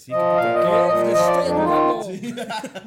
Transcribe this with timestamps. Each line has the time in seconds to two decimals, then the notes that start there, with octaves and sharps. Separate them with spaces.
0.12 F3 D#5
0.37 A#2 F5
0.54 D#5
0.62 F3
0.71 D#5
0.88 A#2 D#5
1.14 F3 D#5
1.27 D5
1.39 F2
1.47 D4
1.55 D#4
1.65 D#3 F4